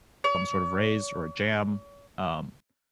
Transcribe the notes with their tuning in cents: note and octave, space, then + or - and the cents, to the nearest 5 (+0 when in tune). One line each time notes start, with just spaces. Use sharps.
C#5 +40